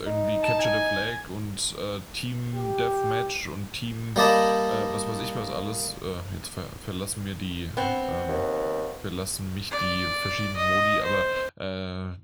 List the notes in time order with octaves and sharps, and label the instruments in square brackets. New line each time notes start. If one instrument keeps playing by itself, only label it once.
[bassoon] D#4
[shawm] A5
G#5
[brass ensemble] G4
[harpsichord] G3 A#3 D5 D#5 A5 B5
[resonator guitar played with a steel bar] B3 C4
[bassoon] D#2
[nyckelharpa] D5
D#5
C5